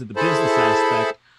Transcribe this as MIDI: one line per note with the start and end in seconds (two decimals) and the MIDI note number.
0.17 1.10 64
0.17 1.10 68
0.17 1.10 69
0.17 1.10 72
0.17 1.10 81
0.17 1.10 83